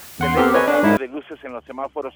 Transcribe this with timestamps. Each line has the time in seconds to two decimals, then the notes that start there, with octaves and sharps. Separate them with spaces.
0.19 E2 F#5 C6
0.36 B3 C4 G4 A4 A#4
0.54 B4 C#5 D#5 G#5
0.68 D4
0.83 G#2 D#4 E4